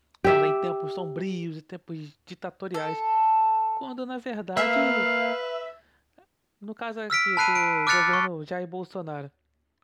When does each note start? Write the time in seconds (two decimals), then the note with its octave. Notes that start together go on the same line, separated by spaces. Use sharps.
0.24 G4 E5
2.74 A4
4.57 A#3 B4 E5 F5
7.10 E6 F6 B6 D7
7.37 A5 B5 F#6 C7 D#7
7.55 D7
7.87 D6 F6 F#6 A6 C#7 F7
8.13 C#6